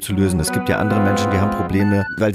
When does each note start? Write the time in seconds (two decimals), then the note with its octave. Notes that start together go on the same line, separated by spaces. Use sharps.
0.11 F#3
0.47 B3 B4
0.89 G#3 C4 F4
1.80 A5 F#6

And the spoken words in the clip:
zu lösen. Es gibt ja andere Menschen, die haben Probleme, weil